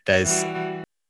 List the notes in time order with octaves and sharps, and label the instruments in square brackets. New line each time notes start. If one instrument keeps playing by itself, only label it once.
[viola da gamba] E3 G3 F#4